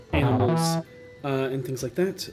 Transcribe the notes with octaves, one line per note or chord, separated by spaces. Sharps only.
E2
B2
A2
G#2
E3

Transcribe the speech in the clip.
animals uh, and things like that.